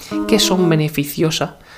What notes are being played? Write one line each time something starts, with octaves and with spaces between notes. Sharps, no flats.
G#3 D#4
D#4
E4
F#4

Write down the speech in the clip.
que son beneficiosas